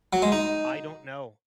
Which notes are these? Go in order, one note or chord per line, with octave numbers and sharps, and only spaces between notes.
F#3
G#3
D#4